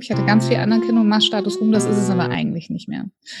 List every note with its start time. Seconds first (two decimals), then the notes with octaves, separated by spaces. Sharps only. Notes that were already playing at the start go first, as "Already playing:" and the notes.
0.12 C3 E4
0.40 F4
0.66 F4
0.93 E4
1.14 F4
1.34 F#4
1.45 F4
1.53 F#4
1.74 B2 G4
2.01 G4
2.05 F#4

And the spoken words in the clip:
Ich hatte ganz viel Anerkennung, Maßstatus, Ruhm, das ist es aber eigentlich nicht mehr.